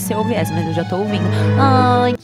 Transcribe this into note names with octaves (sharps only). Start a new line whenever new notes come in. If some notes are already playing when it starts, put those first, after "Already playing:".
Already playing: A1 G#2 F#3
A5
G#5
F#5
G#2 D#3 A3 D#5
B4
B4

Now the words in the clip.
você ouve essa, mas eu já tô ouvindo. Ai,